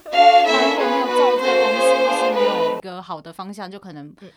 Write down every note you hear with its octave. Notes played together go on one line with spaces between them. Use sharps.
D4 F#4 A4 F5
A#3 C#4 E4 A4 E5
C#4 F4 G#4 B4
B3 D#4 F#4 B4
A#3 C#4 F#4 A4 C5
C#4 F4 G#4
B3 D4 F4 G#4
A3 C4 D#4 B4